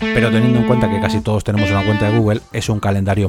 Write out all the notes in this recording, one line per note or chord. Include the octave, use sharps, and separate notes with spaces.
A3
D4